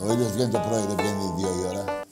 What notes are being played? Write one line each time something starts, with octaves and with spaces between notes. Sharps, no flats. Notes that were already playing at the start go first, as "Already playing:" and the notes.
Already playing: G#3
D4
G#3
E3 A4 A5
B3
D4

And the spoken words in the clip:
Ο ήλιος βγαίνει το πρωί, δεν βγαίνει δύο η ώρα.